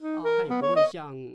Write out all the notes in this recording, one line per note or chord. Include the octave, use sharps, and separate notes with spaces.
D#4
A#4
B3
C#5
D#5